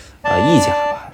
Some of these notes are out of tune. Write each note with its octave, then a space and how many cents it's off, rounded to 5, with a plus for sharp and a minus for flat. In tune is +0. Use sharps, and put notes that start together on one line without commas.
D5 -5 A5 +0